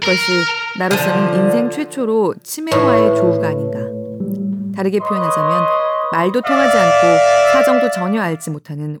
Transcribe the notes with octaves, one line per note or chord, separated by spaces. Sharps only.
A#4
D3 F3
A2 B4 C#5
G3
B4 C#5 D#5 C6 D#6
D5 E5 F5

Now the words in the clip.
것이 나로서는 인생 최초로 치매와의 조우가 아닌가. 다르게 표현하자면 말도 통하지 않고 사정도 전혀 알지 못하는